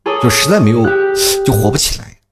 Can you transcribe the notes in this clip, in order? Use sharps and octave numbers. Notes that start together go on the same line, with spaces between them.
G#4 A4 C#5 D5 A#5 D#6
G4 F#6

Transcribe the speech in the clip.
就实在没有就火不起来。